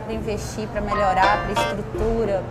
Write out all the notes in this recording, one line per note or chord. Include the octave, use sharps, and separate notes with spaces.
C6 D#6 A#6
C5 D5 F5
A#3 C4 C5 D5